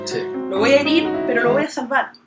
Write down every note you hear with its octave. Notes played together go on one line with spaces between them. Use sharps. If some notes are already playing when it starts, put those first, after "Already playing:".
Already playing: G#2 F#3 E4 C5
F#4
C4
G#2 F#3 C#4
D#4
F#4
E4
D#3 G#3 E4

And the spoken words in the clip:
Sí, Lo voy a herir, pero lo voy a salvar